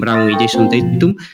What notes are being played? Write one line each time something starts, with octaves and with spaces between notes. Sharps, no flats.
E5 C6 D#6 F6 A6 A#6
A4 G5 C#6
A#3 C4 F4 C5 G5
G#2 B2 F3